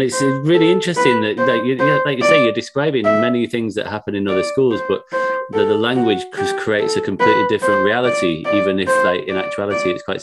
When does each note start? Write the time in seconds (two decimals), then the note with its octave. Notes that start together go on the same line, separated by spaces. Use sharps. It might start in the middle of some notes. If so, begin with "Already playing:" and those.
0.12 C5
0.54 A4
0.96 B4
1.38 C5
1.79 C5
2.21 D5
3.05 E5
4.29 D5
4.71 C5
5.13 C5
5.53 A4
5.96 F#4
6.37 G4
6.79 A4
7.20 B4
7.62 C5
8.04 D5
8.45 D5
8.87 C5
9.29 D5
9.71 D5